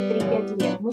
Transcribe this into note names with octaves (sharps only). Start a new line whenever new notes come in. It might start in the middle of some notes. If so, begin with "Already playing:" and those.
Already playing: G3 B3
F#2 C#3 E3
A#2 F#3 B3 D4